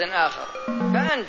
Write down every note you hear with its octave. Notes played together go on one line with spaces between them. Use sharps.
D6
D#6
C5
A#3
F#3
B4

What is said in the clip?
آخر. فأنت